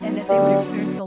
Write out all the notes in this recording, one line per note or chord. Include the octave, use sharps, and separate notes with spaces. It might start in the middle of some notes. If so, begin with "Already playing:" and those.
Already playing: F#3 B3 D#4
D3 F#3 G3 B3 D4 F#4